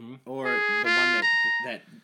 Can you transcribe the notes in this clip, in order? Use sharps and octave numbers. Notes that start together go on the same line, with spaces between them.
G#4
F4
A#5